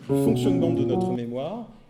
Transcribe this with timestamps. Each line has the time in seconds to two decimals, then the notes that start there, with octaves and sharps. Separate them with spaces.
0.09 C#3
0.26 B2
0.43 C#4
0.59 A#2
0.76 A#2
0.92 F#3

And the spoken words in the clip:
du fonctionnement de notre mémoire,